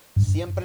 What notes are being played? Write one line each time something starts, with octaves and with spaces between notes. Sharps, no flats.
G2